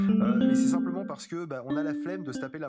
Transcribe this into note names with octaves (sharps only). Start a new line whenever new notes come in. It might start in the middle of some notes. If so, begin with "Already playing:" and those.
Already playing: G3
A3
A#3
C4
D4
C4